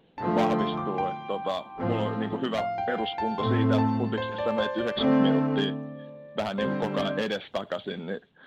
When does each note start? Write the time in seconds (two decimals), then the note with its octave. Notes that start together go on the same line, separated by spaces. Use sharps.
0.18 D3 F3 A3 A5
0.38 G5
0.59 C6
0.77 D6
0.98 G5
1.78 A2 F3 C4
2.58 F5
2.78 G5
2.98 G5
3.18 A5
3.38 A2 A3 C4 C6
3.78 A5
4.18 C5
4.38 D5
4.58 C5
4.78 D5
4.98 D3 A3 C4 D5
6.58 D3 G3 C4 C5
6.98 D5